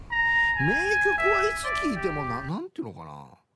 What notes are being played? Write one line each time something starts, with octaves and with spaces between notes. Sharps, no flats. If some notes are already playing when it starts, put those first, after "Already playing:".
A#5
G#5
E5
D5
G4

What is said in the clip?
名曲はいつ聴いてもななんていうのかな。